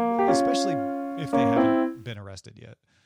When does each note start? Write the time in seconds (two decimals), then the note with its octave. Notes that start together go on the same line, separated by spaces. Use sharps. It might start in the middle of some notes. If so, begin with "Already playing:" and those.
Already playing: A#3
0.19 G4
0.28 C#4 F4
1.33 A#3 C#4
1.56 C4 E4